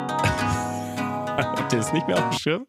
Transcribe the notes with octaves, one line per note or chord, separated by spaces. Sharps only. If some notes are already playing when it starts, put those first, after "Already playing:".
Already playing: C#3 F#3 B3 C#4 A#4
D#4
E4
F#4
G#2 E3 B3 G#4
F#4
C#3 E3 G#3 B3
B3
D#4
C#3 G#3 B3 E4
G#4
A#4
A#2 A#3 F#4